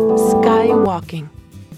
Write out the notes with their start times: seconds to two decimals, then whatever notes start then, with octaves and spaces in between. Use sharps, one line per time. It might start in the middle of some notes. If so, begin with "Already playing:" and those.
Already playing: E3 A3
0.09 G3 B3
0.26 G3 B3
0.43 A3 C#4
0.69 B3 D4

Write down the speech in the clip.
Skywalking.